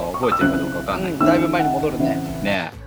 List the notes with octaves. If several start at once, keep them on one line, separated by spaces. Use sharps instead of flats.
C#6
D#6
E6
C#3 F#3 C4 E4 F#6
D#3 A3 C#4 E4 E6
F#5
C#3 E3 C4 E4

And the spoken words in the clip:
覚えてるかどうかわかんないけど、うんだいぶ前に戻るね、ね。